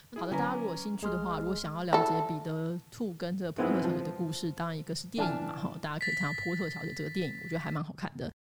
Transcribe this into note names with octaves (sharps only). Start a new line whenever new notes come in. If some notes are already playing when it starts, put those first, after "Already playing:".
E4 G#4
D3 F#3 C#4 B4 G#5 A#5 D6
A#1 G#3 G#4 C6 F6
E4 A4
G#2 G#3 B3 C4 E4
F3
E3 D4 G#5 A5 F6
A6 B6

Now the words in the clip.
好的，大家如果有兴趣的话，如果想要了解彼得兔跟这个波特小姐的故事，当然一个是电影嘛哈，大家可以看到波特小姐这个电影，我觉得还蛮好看的。